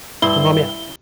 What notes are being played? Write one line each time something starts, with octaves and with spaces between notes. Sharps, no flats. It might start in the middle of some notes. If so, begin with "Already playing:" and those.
G2 E4 C5 G7